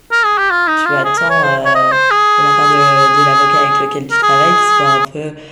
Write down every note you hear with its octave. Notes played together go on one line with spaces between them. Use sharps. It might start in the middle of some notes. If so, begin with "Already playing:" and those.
A#4
G#4
G4
F4
D#4
F4
G#4
A#4
C#5
C5
C#5
D#5
C5
G#4
A#4
G#4